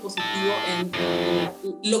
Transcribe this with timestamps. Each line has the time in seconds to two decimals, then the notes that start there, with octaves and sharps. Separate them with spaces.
0.18 E4 A5
0.94 F2 A2 E3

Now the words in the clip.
positivo en, en lo